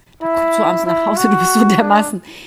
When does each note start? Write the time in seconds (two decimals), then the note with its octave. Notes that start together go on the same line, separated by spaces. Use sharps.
0.22 E4
0.85 E4
1.17 F#4
1.80 D4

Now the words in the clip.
da kommst du abends nach Hause, du bist so dermaßen